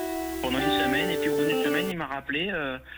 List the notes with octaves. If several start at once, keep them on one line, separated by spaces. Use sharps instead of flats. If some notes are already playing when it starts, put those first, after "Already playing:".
Already playing: E4 F#4
D4 G4
A4
D4
C4
D4